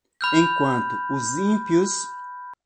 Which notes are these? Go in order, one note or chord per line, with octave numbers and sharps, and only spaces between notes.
B5 F6 G6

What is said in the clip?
enquanto os ímpios